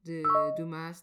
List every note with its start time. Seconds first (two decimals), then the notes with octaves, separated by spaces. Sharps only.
0.25 E6
0.30 C#6
0.35 D#5